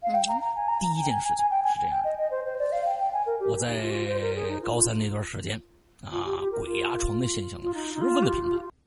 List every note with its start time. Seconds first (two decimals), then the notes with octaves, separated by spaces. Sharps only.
0.03 F5
0.14 G5
0.28 A#5
0.41 A#5
0.55 G#5
0.68 A#5
0.82 A#5
0.96 G#5
1.03 G5
1.09 G#5
1.23 G#5
1.36 G#5
1.50 G5
1.63 G#5
1.77 G#5
1.90 G5
2.04 D#5
2.18 D#5
2.31 C5
2.45 C5
2.59 D5
2.72 F5
2.86 G5
2.99 G5
3.13 G#5
3.26 A#4
3.40 G4
3.67 D#4
3.80 F4
3.90 G4
3.94 F4
4.07 C5
4.22 A#4
4.35 G#4
4.48 D#4
4.62 F4
4.75 F4
6.11 F4
6.25 G4
6.38 G4
6.52 A#4
6.65 F4
7.62 F4
7.74 D#4
7.94 D#4
8.01 F4
8.22 G4
8.28 F4
8.45 F4